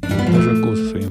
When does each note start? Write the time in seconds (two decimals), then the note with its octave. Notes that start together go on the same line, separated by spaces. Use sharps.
0.03 D4
0.11 G3
0.19 B3
0.27 F3
0.34 A3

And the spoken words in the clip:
И даже со своими